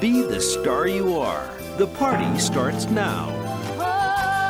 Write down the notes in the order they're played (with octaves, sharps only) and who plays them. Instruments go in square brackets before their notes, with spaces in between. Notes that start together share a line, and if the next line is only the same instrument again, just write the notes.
[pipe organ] F#4 A#4
[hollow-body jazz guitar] A2 F3 G#3 C5 G#5